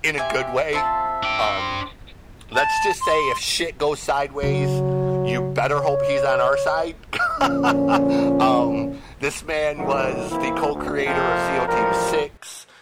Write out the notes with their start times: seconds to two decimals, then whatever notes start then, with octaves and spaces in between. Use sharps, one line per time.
0.18 C4 G4 E5 G#5
0.73 C4 F4 E5 A5
1.23 D4 G5
1.58 C5
2.54 A5
3.01 C6
4.43 C#3 F#3
5.78 C#5
7.40 A#2 D3 F3 C#4
9.78 A2 D#3 F#3
10.31 E3 A#3 C4 E4
10.73 D2
11.05 F2 C3 F3 A#3 C4
11.68 A1 F3 G3 A#4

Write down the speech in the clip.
in a good way. Um, let's just say if shit goes sideways, you better hope he's on our side. um, this man was the co-creator of SEAL Team Six,